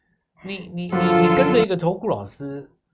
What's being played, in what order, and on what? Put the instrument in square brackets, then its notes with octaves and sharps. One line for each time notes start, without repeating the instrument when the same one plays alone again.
[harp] F#2 F3 [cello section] D3 F4 A4